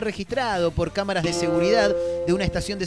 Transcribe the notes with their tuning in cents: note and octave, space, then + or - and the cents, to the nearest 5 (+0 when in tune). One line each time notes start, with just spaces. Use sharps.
F3 -20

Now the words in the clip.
registrado por cámaras de seguridad de una estación de